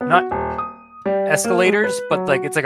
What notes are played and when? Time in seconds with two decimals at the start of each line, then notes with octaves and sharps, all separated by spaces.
0.01 B3
0.13 F#4
0.31 D#1
0.58 D#6
1.06 G3
1.44 A#3
1.66 G#3
1.84 B4
2.11 F#3
2.31 F#4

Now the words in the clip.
not escalators, but like it's like